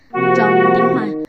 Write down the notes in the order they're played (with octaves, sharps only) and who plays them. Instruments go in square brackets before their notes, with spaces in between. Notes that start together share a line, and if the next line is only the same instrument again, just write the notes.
[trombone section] C3 F3 A#3 [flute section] F#4
[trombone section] D#3